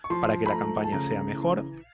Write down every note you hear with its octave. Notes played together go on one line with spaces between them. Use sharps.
C#6
F3 C6
B5
A3 A#5
A5
C#3 A#5
E3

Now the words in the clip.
para que la campaña sea mejor.